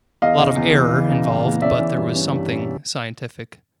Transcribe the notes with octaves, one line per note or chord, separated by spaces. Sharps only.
E2 D#5 F5
C#3
E2
E3
E3
C#3
E3
E2
C#4 D5 E5
E3
G2
C#4
G2
C#4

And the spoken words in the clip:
a lot of error involved, Mhm. but there was something scientific